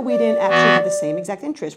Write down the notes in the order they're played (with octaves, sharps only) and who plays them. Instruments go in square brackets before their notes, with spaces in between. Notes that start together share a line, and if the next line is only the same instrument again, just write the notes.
[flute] D5
[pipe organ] E3 B3 F#4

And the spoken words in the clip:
we didn't actually have the same exact interest.